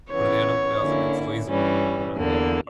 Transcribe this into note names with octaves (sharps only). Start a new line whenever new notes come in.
C#3 E3 B3 C#5
D3 A#3 C#4 E4
G2 E3 G3 C#4
E2 D3 A#3